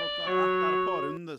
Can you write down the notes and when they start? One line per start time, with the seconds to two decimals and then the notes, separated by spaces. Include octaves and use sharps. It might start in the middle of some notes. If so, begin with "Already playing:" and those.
Already playing: D5
0.26 F#3 C#5